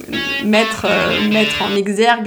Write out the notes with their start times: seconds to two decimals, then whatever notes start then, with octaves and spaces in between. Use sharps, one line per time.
0.13 C#4
0.53 A3
0.85 F#3
1.10 F3
1.17 D3
1.31 D3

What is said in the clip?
mettre, mettre en exergue,